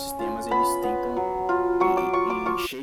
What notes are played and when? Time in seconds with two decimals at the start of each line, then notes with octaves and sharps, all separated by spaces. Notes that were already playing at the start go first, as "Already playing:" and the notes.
Already playing: C#4
0.19 F4
0.51 B3 B5
0.83 B3
1.17 F#3
1.49 F4
1.80 F#3 C#6
1.97 D6
2.13 F4 C#6
2.30 D6
2.46 F4 C#6